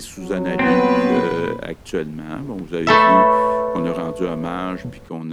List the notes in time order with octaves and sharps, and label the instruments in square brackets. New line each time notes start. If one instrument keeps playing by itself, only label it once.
[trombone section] F#3
[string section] A#2 B4 [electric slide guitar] B3 C4
[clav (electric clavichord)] A3 A4 E5 [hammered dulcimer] B4 C#5 B5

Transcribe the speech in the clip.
sous analyse actuellement. Vous avez vu qu'on a rendu hommage, puis qu'on